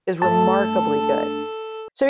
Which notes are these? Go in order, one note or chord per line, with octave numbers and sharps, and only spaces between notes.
G2 A3 A4 A5